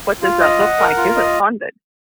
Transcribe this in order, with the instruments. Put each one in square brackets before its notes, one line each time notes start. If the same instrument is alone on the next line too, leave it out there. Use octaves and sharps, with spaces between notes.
[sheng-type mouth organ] F4
D#5
F#5
A#4
F4
D#5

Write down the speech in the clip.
What does that look like? Is it funded?